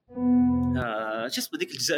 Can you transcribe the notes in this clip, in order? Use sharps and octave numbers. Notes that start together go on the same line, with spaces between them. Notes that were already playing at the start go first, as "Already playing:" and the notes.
F2 C3 B3